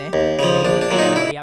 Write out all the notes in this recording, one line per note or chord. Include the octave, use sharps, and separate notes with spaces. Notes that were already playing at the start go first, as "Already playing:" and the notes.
Already playing: G4
D#2
C#3 F3
A#1 D4
D4
A#2 F#3
D#4
E4